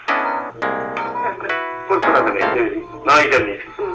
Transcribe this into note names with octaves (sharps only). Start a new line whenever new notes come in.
B3 C#4 D4 E4 D5 D#5
C2 G#3 A#3
E4 F#4 B4
C3 G#3 A#3 C#4 D4
C#2 A2 A#3 C4 A4 F5